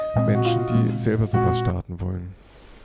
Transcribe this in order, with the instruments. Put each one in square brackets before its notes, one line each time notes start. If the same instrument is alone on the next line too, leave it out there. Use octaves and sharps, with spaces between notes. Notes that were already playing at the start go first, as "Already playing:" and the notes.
Already playing: [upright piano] D#5
[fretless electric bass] A#2 G#3 C4 [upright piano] D#5
[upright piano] F#4
F4
[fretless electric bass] A#2 G#3 C4
[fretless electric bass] A#2 G#3 C4 [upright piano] F#4